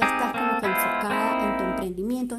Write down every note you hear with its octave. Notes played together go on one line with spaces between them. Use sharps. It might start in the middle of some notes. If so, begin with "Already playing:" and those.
G#3 C4 D#4 G4 G#4
A#3 C4 A4
G#3 B3 E4 F4 C5
A#3 C4 D#4 E4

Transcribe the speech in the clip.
estás como que enfocada en tu emprendimiento.